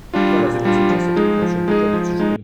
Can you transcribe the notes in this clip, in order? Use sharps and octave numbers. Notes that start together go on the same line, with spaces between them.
G3 D4 F4
A#2
G3 D4 F4
F3
G#3 D#4 G#4
F3
G#3 D#4 G#4
F3
G#3 D#4